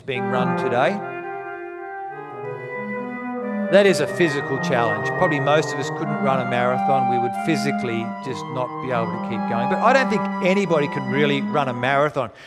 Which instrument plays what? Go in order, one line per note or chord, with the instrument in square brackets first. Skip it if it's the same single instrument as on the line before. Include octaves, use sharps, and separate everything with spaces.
[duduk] G3 [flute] G4
[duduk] F3
[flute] F4
[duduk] C3
[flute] G4
F4
G4
F4
G4
[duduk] D3 [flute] G#4
[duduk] B2
[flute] B4
[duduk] C3
G#3
G#3
B3
B3
[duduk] G#3 [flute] D5
[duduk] G3
B2
[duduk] C3 [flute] D#5
[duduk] D3
D#3
F3
D#3
C3
D3
C3
D3
D#3
[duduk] G#3 [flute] F5
[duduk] G3
F3
G3
[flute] G5
[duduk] G#3 [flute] F5
[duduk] G#3
[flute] F5
[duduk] G3
[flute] B5
[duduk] D#3
[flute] C6
[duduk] D#3
[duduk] D#3 [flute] B5
[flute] C6
[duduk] F3 [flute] B5
[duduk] G3
[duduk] G3 [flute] G#5
[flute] B5
B5
[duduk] F3
G3
G#3
G#3
B3
C4